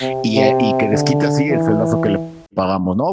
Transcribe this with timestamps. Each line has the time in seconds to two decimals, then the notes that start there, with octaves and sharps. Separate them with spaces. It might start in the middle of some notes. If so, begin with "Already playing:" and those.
Already playing: C3
0.35 C3
0.92 D3
1.50 E3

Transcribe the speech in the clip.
y, eh, que desquite así el sueldazo que le pagamos, ¿no?